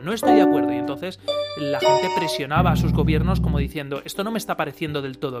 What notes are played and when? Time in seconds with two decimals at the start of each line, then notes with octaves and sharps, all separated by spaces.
0.23 D4 F#4
1.28 D5
1.82 F#4 D#5 A#5
2.56 C2 B2 E3 F#3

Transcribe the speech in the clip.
No estoy de acuerdo. Y entonces la gente presionaba a sus gobiernos como diciendo, esto no me está pareciendo del todo